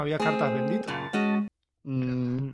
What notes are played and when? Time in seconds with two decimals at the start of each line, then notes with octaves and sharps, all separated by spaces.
0.20 A3 C4 G#4 C5
0.87 F#2 A#2 C#3 A5
1.13 G#3 C#4 F#4 D#5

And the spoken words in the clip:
había cartas bendito. Mm,